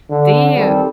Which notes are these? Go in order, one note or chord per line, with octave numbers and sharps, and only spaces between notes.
D3
D#3 G3 C4 A4